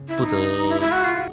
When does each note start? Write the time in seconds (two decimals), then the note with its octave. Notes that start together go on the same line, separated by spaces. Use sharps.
0.08 E4
0.23 D#4
0.69 E4
0.81 E4
0.92 F#4
1.04 F4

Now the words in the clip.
不得